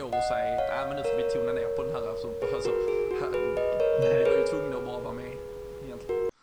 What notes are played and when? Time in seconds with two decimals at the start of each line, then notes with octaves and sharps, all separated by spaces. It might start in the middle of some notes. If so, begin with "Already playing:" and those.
0.13 D#5 F#5
0.58 C#5 F5
1.04 A#4 C#5
2.42 G#4 B4
2.65 F#4 A#4
2.88 G#4
3.11 F#4
3.34 G#4 B4
3.57 B4 D#5
3.80 A#4 C#5
4.02 A#4 C#5
4.25 G#4 B4
6.09 F#4 A#4